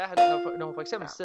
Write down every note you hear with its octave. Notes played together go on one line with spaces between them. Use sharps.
F4 F5